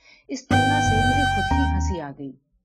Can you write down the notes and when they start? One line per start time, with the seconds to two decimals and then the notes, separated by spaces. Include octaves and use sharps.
0.51 G#1 B3 G5
0.86 F#1
1.51 D#2 B3 C#4 A#5